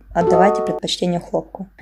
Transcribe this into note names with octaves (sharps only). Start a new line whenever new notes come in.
A4
F#4
D#5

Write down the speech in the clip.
Отдавайте предпочтение хлопку.